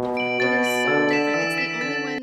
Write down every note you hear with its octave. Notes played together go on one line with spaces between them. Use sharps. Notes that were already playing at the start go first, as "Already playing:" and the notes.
Already playing: B2
D7 F#7
B2 A6
D7 F#7
D3 E6
B6 E7
E3 E6
B6 E7
D3 A6